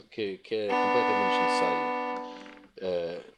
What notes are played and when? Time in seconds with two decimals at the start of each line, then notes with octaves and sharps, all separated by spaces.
0.69 B3 D4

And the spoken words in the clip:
que, que é completamente desnecessário uh,